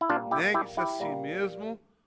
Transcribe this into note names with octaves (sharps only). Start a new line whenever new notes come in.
E4
A#2 G3 A#3 D4 F4
E4 G4
E4 G4
E4 G4
A#2 G3 A#3